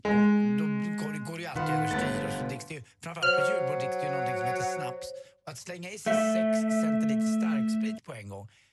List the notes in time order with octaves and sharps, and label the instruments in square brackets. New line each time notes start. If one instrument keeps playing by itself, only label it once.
[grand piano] G#3
[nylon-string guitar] D#3 [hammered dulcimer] F4 B4 F#5
[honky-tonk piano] G1 B3 A6 [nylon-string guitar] A3
[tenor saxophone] F#3 [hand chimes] C5 C#5 [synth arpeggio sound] F6
[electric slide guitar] A3 E5